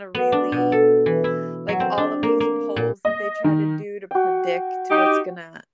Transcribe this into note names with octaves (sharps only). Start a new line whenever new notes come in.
B3
D4
B2
A4
E3
E4
F#3
C4
D4
A#3
A#3
A#2
D#5
D#3
F#4 G5
D#4 G4